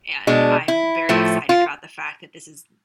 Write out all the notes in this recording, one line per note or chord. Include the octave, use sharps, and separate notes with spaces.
B2 G#3 D4
E4
A2 F3 A3
F4